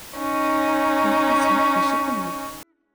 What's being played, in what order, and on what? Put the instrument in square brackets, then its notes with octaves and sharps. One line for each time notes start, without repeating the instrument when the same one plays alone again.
[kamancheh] C#4 D#4